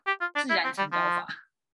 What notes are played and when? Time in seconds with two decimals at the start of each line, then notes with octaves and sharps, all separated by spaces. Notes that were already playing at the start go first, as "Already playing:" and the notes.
0.07 G4
0.21 F4
0.36 D4
0.50 E4
0.64 C4
0.78 G3
0.92 F3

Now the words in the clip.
自然成交法。